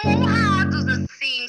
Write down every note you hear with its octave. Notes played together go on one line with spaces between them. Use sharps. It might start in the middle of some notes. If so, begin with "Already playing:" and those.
F#2 C#3 G3 A#3 C#4 E4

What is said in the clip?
honrados, assim,